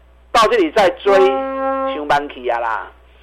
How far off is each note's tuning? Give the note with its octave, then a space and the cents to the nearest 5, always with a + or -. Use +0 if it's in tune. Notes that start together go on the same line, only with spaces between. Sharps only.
C4 +45